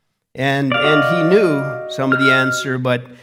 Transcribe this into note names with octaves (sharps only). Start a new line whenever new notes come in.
D5 F5
F#4 D#5
F6